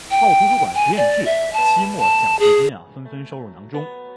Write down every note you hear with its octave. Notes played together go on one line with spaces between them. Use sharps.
G5
G#5
D5
E5
A5
A5
G#4